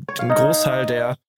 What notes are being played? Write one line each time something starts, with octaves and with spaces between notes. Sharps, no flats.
C#5
F5
D#4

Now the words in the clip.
ein Großteil der